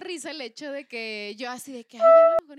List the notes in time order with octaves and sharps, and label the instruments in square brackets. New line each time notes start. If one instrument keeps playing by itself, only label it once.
[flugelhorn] E5